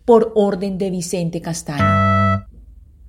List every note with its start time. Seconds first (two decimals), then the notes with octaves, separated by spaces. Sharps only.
1.79 G2 E5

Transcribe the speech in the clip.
por orden de Vicente Castaño.